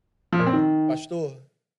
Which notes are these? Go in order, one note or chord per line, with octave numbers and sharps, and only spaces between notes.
F3
A#2
C4
D#3